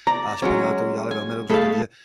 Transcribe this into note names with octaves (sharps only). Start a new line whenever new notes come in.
D5 A#5
F#3 G#3 C#4
G#5
A3 G#4 A4 F5 A5 B5